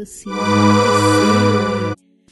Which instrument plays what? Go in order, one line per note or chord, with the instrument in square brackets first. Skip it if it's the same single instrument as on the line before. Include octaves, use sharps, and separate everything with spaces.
[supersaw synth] G#2 B4 D6